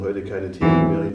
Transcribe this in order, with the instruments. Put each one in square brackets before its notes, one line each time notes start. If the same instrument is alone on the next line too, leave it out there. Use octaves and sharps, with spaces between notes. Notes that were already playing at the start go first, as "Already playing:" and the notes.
[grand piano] E2 D#3 F#3 C4 [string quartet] E3